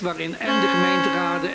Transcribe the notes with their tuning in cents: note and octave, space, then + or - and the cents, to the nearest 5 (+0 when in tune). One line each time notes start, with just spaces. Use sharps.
C#4 +0 C5 +0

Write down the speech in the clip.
waarin en de gemeenteraden